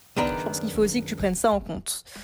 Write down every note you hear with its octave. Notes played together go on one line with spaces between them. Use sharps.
C#2 F#2 D#3 B3 D4 A#5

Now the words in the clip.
je pense qu'il faut aussi que tu prennes ça en compte.